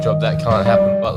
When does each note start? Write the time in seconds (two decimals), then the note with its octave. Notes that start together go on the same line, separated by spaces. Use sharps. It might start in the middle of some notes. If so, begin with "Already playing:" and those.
Already playing: D#3 D#5
0.51 G3
0.65 G3 D5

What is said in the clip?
job that can't happen. But